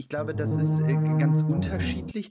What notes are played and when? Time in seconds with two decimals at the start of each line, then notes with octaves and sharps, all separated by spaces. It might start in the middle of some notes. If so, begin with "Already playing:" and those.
0.18 A2
0.34 G#2
0.43 A2
0.51 D#3
1.50 C#3
1.57 F#2
1.66 E2
1.74 F#2
1.83 E2